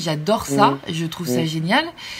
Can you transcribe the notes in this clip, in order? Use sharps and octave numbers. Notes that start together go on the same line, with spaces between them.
C#3
B2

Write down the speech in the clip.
J'adore ça. Je trouve ça génial.